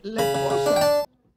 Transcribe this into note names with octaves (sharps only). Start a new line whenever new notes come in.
C#3 B5
C#3
C#3
D4
G5
D4 A5